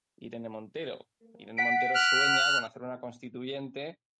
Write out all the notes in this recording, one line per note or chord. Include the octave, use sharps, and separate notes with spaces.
F#5 B6 D7
F6 F#6